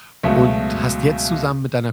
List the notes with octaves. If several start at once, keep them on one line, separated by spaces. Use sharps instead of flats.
C#2 B2 F#3 A3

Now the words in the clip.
und hast jetzt zusammen mit deiner